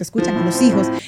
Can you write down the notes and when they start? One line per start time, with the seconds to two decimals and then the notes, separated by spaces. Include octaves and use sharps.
0.18 F3
0.36 A2
0.54 C4
0.72 A2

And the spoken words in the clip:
escuchan, a los hijos.